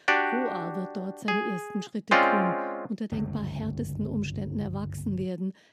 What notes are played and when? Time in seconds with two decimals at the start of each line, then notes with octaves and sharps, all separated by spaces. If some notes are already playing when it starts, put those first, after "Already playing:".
0.08 D4 F#4 G4 D5
1.28 G#4
2.11 G#3 C4 C#4 F4 D5 G5
3.12 G1 C#2 F#2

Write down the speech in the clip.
Roa wird dort seine ersten Schritte tun, unter denkbar härtesten Umständen erwachsen werden,